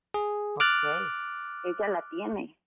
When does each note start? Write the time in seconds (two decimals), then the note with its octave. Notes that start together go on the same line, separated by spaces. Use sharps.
0.14 G#4
0.60 D6 F6 F#6 A6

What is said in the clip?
Ok. Ella la tiene.